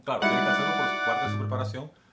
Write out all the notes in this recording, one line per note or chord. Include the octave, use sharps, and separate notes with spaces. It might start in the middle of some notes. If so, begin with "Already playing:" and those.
G3 G#3 D#4 E4 F#4 D5 F#5
G#2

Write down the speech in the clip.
Claro, tiene que hacerlo por parte de su preparación,